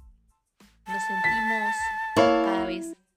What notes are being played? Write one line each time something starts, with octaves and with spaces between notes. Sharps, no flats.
A5
B6
A#3 E4 C#5 F5